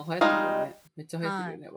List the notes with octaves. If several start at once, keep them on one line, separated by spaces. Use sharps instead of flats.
G3 G#3 D#4 F4 D#5